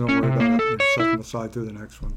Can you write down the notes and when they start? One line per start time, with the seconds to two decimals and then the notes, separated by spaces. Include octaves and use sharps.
0.09 C#4
0.23 C3
0.40 A#3
0.59 A4
0.80 C#5
1.00 E4